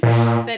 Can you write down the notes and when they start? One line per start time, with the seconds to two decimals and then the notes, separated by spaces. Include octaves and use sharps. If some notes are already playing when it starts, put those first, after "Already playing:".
0.03 A#2